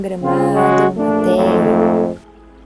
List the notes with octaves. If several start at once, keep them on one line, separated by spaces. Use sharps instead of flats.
C#3 C4 F4
F#3 G#3 F#4
A#1 A3 D4
F2 G#2